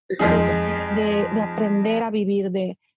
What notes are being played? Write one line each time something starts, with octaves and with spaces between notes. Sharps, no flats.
F2 F3 G#3 D#4 G#4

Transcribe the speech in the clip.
Exacto. De, de, de aprender a vivir, de,